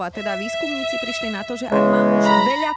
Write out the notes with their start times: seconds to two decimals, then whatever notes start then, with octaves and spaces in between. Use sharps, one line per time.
0.15 E5
1.71 C#3 E3 G#3
2.22 A#5 B5 A#6